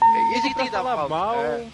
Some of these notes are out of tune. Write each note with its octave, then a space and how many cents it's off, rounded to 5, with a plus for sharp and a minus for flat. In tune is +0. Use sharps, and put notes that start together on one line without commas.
A#5 -35